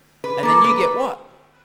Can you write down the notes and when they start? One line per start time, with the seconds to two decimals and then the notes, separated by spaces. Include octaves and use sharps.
0.24 B4
0.43 A#3 A4
0.64 B4